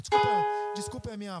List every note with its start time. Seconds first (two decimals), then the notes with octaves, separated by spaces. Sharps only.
0.12 G#4 B4 D#5